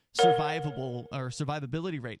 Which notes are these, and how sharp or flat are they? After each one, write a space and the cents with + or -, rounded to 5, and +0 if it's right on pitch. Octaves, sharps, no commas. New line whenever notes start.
A#4 +0 C#5 +0 F#5 -30